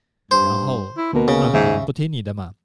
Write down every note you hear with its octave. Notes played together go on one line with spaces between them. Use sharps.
G2 C5
E4
D2 B2 A#3 A#4
C#3
D#2 G#2 E5